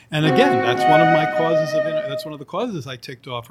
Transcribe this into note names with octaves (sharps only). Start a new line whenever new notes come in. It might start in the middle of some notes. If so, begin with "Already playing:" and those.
C4 F#4
D#5 F#5
D#5